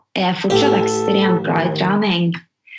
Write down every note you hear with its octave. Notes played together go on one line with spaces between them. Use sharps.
A1 G4 A4
D#3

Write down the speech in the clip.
jeg er fortsatt ekstremt glad i trening.